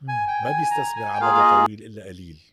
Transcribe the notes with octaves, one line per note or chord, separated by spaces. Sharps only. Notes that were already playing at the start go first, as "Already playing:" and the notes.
G#5
G5
G#5
A#5
G#5
G5
A#3 F4 G#4 F5
F5
D#5